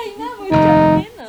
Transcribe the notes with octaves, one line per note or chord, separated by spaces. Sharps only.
F1 D#2 D#4